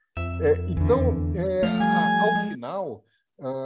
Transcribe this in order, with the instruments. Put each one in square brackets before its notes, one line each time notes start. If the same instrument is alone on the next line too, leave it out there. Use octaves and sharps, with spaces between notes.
[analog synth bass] F2 [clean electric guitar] E5
[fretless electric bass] E2 D3 [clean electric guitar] E3
[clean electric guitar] F3 F5 [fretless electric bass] A3
[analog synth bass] G3 [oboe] G#5
[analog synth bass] G#3